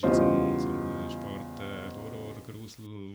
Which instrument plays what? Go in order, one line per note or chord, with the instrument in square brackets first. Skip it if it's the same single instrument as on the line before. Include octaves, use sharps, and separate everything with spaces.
[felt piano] E2 C#3 G3 F4 C5 D#5